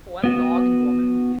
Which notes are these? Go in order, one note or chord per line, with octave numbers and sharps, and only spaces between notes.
B3 F#4